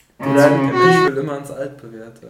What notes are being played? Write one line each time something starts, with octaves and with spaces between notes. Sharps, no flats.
C#3
F#4